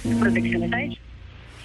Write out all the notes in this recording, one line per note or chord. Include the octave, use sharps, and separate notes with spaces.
A2 A#3
F3